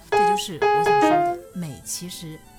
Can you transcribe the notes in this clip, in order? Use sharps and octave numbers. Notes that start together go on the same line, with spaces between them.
G#4
G#4
G#4
D#4
F4